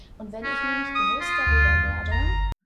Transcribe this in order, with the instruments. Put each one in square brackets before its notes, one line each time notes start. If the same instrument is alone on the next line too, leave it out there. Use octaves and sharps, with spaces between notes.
[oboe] C#4
D#6
F4
[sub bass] D2
E2
[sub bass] G1 [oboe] A#5